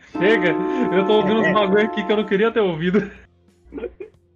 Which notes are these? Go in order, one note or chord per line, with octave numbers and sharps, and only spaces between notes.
D#4 F4 F#4 A4